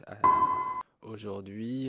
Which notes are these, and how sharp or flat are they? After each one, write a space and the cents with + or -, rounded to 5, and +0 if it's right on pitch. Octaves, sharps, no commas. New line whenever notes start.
B5 +45